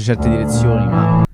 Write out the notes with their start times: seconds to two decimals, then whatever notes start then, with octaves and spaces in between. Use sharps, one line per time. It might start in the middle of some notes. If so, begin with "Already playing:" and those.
0.16 D2
0.50 A#2
0.89 A2 E3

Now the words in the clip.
certe direzioni, ma